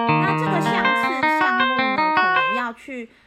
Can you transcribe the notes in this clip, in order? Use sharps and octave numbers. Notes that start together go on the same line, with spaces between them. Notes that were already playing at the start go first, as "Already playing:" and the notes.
Already playing: A#3
D#3
D#3
G3
A#3
C5
C4
D#4
F#4
C5
C4
D#4
F#4
C5